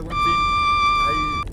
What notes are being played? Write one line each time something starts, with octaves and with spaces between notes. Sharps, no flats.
D6